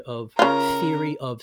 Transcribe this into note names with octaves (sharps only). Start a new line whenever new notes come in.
C#3 F4 A#4